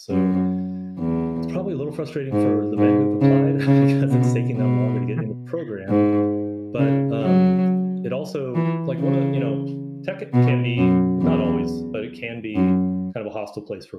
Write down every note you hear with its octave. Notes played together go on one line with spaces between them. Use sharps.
F#2
E2
G#2
G#2
C#3
C#3
B2
B2
G#2
C#3
F#3
E3
C#3
B2
F#2
E2
F#2